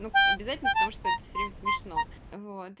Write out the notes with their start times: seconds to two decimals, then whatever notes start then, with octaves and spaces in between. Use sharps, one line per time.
0.14 G5
0.64 G5
0.75 A5
1.05 A#5
1.35 C6
1.66 C6
1.96 A#5